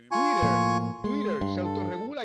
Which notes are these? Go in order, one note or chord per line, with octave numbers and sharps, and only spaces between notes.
F4 G#5 C#6
A2 F3 A#3
G#3 C6
G2
A4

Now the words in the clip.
mismo. Twitter, Twitter se autorregula